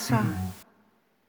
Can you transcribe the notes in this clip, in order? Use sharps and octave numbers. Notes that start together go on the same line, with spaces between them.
C3
A#2
D#3
F#2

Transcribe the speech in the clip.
sa?